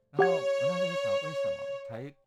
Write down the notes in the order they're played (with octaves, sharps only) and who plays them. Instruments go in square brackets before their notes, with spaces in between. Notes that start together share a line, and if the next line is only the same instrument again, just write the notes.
[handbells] G4 F#5 G#6 [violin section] C#5